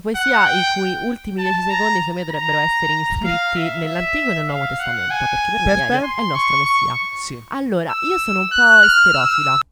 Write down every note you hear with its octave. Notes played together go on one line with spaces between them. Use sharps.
F#5
G5
A5
A#5
A#5
F5
E5
E5
F5
F#5
G#5
C6
C#6
C#6
E6
F#6
F6
E6